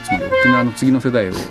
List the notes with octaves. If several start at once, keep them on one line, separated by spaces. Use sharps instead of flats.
F#5
C#5
C5